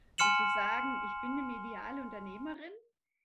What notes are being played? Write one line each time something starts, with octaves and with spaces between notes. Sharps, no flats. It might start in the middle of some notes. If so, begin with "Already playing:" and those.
G#5 C6 F6 C#7 E7 F#7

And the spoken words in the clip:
Und zu sagen, ich bin eine mediale Unternehmerin,